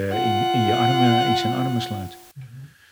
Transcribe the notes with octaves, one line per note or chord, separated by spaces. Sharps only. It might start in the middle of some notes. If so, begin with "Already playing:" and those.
F4 F#5